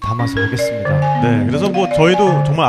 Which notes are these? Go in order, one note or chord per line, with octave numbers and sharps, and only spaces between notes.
C#6
C#4
A#4
D5
D3
G#5
B3
D5
F5
D5
G#5
D3